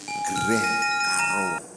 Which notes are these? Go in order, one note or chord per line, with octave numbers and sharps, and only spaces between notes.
G#5
F6
G#5 A#6 D#7
A#6 D#7
F6
A#6 D#7
A#5 A#6 D#7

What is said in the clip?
greh karo